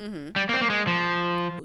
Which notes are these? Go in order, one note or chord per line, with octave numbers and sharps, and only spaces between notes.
G3
A#3
C4
A#3
G#3
F3